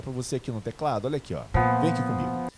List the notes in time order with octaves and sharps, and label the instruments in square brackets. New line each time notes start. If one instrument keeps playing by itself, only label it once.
[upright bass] A#2 [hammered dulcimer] F3 B3